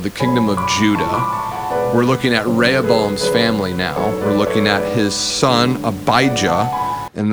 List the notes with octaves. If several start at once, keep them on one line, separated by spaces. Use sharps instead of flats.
B2 F#3 A3 C#4 G#5 B5
B5 D6
A2 F3 G#3 A5 C#6
B5 D6
A5 C#6
F#5 A5
B2 G#3 B3 B4 D5
C#3 F#3 C#4
A4
G#4 B4
F#2 C#3 F#3 G#4 B4
G#2 F#3 B3 A4 C#5
B4 D5
A4 C#5
G#2 G#3 B3 B4 D5
F#2 D3 G#3 B3
C#3 F3 G#3 B3 D5 F#5
F#5 A5
G#5 B5